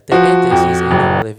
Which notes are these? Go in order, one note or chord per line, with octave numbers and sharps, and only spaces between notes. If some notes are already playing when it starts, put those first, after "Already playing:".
F3 F#4
F2
F#1